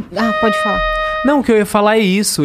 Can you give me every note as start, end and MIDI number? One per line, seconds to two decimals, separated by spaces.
0.22 1.40 75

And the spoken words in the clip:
Ah, pode falar. Não, o que eu ia falar é isso.